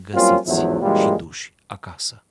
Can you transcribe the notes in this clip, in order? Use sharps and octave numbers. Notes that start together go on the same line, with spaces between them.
F#3 G3 A#3 C4 C#4 F4
A1 E2 G#2 F3 F#3 E4
F#2 A#2 E3 G3 G#3